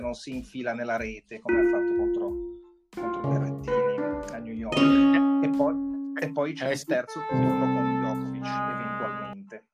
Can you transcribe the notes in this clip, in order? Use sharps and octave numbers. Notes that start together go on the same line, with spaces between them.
F4
F4
C#3
B4
D4
C#4 D#5
A4
C2 C4 C5
G#3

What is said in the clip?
non si infila nella rete come ha fatto contro, contro Berrettini a New York. Eh. E poi, e poi c'è eh, il terzo turno con Djokovic, eventualmente,